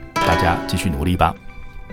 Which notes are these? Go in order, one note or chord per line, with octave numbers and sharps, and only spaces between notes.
E4
G3
C#4
F#4